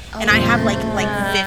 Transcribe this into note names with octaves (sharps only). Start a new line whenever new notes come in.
F2 A#2 C#3 G#3 C5
G2 C3 G#3 D5